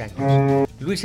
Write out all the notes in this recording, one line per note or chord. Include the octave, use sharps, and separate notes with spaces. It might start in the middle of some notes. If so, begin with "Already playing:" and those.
C#3